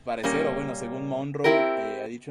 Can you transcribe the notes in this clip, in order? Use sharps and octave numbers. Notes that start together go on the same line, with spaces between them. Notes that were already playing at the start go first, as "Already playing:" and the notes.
A#2 G3 A#3 C#4
C4 E4 G4 A#4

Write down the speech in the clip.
parecer, o bueno, según Monroe, eh, ha dicho